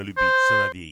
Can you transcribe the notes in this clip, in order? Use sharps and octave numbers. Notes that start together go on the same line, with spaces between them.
C5